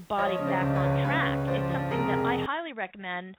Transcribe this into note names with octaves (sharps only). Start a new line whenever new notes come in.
F3 C#5 D#5
C#3
C5 D5
C#2
B4 C#5
C#2
C#3 B4 C#5
C#2
F3 C5 D5
F3
C3 G#4 A#4
F2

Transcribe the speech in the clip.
body back on track. It's something that I highly recommend.